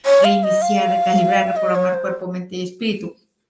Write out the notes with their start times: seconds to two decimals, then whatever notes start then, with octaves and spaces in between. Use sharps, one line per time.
0.06 C#5
0.25 F5
0.44 D#5
0.62 F5
1.56 D#5
1.75 C#5
1.94 C5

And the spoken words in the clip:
Reiniciar, recalibrar, reprogramar cuerpo, mente y espíritu